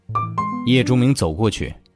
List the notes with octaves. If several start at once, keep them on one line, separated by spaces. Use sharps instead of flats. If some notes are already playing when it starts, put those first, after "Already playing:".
A2
D6
E3
G#3 C6
B3
E3
D4